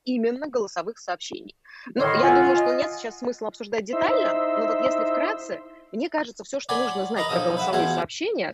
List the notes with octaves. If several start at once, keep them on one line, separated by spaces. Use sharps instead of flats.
A2 D3 D#3 C#5 D#5 C6
F4 F#5 G#5
D#5
D#4 E4 C5 E5
C#5 D5 F#5 G#5 B5 C6
A#4 B4 D#5 A#5
B1 F3 A4 D#5 D#6
B4 E5 F#5
E2 B2 A3 F4 F#5 G#5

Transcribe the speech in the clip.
именно голосовых сообщений. Но я думаю, что нет сейчас смысла обсуждать детально, но вот если вкратце, мне кажется, все, что нужно знать про голосовые сообщения,